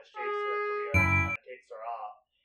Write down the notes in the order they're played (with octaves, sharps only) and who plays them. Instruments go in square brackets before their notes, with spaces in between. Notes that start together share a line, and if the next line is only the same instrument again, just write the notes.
[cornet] G#4
[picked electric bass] F#1 F#2 [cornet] E4 [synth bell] D7